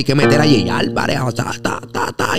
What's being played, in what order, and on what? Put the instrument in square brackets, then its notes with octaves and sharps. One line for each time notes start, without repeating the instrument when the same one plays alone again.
[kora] A#2 D5 G5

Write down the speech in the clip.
Hay que meter a Jay Álvarez. Ta, ta, ta, ta.